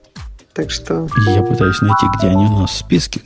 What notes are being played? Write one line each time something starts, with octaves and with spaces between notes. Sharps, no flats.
D6 G#6
F4 A#4 F#5
D#6 F6 G6
G5 B5 C#6 E6 F#6
C#5 E5
A5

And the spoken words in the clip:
Так что... Я пытаюсь найти, где они у нас в списке.